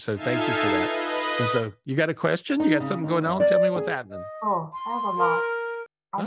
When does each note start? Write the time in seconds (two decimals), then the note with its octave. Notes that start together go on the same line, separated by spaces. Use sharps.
0.13 D#4 F4 A4 E5 F5 G#5
0.77 B4 D#5
2.60 D#4
2.80 C#3
3.04 D#2
3.26 F#2
3.40 D5
3.76 G#4
4.09 D#5
4.73 C6
5.17 A#4